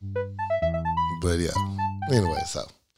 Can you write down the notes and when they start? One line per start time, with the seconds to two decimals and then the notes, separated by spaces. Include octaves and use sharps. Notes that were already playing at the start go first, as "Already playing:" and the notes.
Already playing: G2
0.16 B4
0.39 A5
0.50 E5
0.62 E2 E5
0.74 E5
0.85 A5
0.97 B5
1.55 G2 B5
1.78 A5
2.02 G5
2.14 A5
2.25 A5
2.36 G5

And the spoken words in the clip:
But yeah, anyway, so,